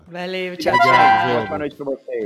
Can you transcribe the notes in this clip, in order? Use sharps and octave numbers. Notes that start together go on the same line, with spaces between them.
B5
F5
C6
B5
G5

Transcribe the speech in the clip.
Valeu, tchau, Obrigado, tchau. Ótima noite para vocês.